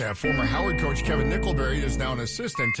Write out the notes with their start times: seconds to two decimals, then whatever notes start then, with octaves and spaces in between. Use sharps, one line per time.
0.24 A1 C4 C#4 A#6 D7 F7
0.58 B3
1.03 C#2 A3
2.55 C#6 C7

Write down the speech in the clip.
Yeah, former Howard coach Kevin Nickelberry is now an assistant.